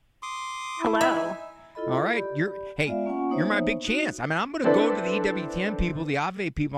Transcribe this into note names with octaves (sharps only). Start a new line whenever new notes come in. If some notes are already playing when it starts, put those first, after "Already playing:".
C6 D6 D#6
E4
D#4 E5 G#5
E4 F4 A4 D#5 B5
G4 D5 B5
G#3 B3 F4 D5 E5 F5
A#3 C#4 F4 F#5 G#5 C#6
A#3 B3 D#4 C5 C#5 E5
D#4 F#4
C4 D4 E4 A4 B4 D5